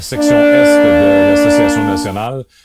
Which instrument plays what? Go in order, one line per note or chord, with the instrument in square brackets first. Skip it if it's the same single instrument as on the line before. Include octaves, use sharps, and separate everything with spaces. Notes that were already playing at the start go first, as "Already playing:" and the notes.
[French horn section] A#3 D4